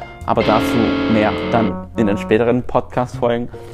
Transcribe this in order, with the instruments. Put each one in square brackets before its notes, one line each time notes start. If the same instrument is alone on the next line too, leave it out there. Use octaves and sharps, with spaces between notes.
[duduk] C#4 [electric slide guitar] D#4 A4 C5
[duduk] F#3
F#3